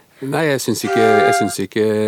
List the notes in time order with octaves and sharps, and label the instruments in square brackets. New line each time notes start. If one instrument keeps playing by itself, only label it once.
[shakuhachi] G4 [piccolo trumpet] F5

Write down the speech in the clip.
nei, jeg syns ikke, ikke,